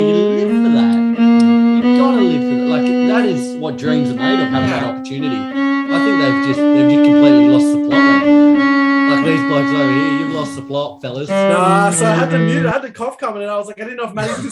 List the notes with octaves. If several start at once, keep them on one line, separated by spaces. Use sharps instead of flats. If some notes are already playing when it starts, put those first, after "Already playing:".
Already playing: G#3
A#3
A#3
B3
B3
B3
C4
C4
C4
C#4
C#4
D4
C#4
D4
C#4
C#4
G3
F3
E3
E3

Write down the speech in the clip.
You live for that. Mm. You gotta live for that. Like that is what dreams are made of. Having that opportunity. I think they've just they've just completely lost the plot there. Yeah. Like these blokes over here, you've lost the plot, fellas. Nah, so I had to mute. I had the cough coming and I was like, I didn't know if Matty could